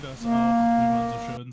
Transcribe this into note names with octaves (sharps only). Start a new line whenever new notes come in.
A#3